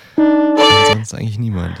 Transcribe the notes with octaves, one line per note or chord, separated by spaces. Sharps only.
D4 D#4
A4 D5